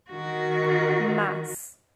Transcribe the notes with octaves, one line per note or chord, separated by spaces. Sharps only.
D#3 F#4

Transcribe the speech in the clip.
Mas